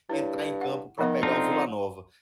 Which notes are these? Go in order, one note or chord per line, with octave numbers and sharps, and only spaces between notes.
G2 E4 C#5
F#5
D#3 F3 B3 D#5
D3 C4 D4 D#4 F4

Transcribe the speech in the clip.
entrar em campo para pegar o Vila Nova.